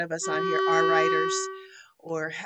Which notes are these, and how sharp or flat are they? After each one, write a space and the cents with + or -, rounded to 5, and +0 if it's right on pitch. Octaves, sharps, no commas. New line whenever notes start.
G4 -45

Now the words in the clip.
of us on here are writers or